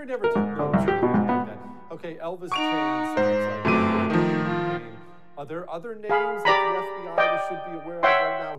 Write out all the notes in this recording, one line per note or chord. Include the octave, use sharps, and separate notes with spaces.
A#4
G#2
D3
C2
G4
B2
G#2
B3
D#4 F#5 C#6 D7 F7
G#2 C5
G1 F#2 A3 C4 D6 D#7
D#3 F3 D#4
F4
G#4 F5 B5
G4 D5 A#5 B5
D5 D#5 G5
C#5 E5 F#5 G5 C6